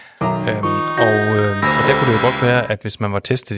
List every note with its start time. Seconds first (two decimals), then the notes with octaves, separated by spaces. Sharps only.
0.21 B1 D#3 E5 A#5 D6
0.63 D#3 F3 D#4 C#6
0.97 E4 F#4 G6 A#6
1.62 D2 E3 G3 A#3 C5 B5 E6 A#6
1.84 C#2 A4 C5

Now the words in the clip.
Øhm, og, øh, og der kunne det jo godt være, at hvis man var testet